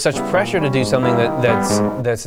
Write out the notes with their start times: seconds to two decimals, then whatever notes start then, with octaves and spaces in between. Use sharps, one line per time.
0.13 C#3 G3 B3 E4
0.35 A#2
0.58 G3 C#4
0.80 G#2
1.03 G3 A#3 E4
1.25 D#3
1.48 G3 B3
1.70 G#2